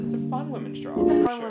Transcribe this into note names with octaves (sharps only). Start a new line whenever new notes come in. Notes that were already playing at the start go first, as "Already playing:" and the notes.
Already playing: D3 G3 A#3
F#3 A3 D4 F4 G#4